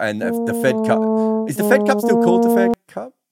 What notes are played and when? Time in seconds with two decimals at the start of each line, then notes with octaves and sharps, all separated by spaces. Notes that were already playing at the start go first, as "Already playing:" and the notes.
0.22 A#3
0.67 A3
1.58 G#3
2.03 A#3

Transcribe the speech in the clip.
And if the Fed Cup is the Fed Cup still called the Fed Cup?